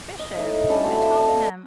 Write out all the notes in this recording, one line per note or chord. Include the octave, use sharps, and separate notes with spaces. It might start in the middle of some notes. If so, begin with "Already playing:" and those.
D#5
A2 D#4
G3 C#4 D4 A4
A3 C4 E4 F#4
E5 F5 A5
D5 D#5 F5